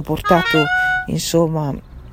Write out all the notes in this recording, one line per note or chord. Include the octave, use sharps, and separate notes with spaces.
G#4
F#4
A#4
F5
F#5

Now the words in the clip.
portato, insomma,